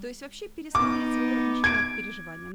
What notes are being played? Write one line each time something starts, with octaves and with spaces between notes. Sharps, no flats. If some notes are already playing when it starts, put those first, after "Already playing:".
B3 D#4 D6
G#6 D7